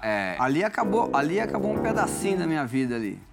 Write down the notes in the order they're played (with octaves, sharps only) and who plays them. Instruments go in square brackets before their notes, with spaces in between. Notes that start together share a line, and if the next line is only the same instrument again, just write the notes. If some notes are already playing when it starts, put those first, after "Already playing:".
[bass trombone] C2 [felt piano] D#4 A4 B4
[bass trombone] C#2
[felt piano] D#2 D#4
F3 G3